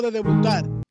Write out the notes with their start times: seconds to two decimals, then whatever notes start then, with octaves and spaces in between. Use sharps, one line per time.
0.24 A#1 A#2 D#3 G#3